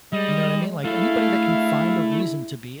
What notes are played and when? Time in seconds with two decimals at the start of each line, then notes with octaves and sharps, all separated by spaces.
0.13 G3 G#3 D#5
0.84 G#3 A3 D4 E4 A4 F5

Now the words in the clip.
You know what I mean? Like anybody that can find a reason to be.